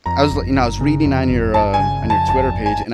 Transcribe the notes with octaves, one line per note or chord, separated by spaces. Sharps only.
F2 A#5
G1
G1
C#3
F2
G1
G1 A5
G#5
C#3
F2
A5
G1 A5
G1
G#5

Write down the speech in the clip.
I was you know I was reading on your um, on your Twitter page, and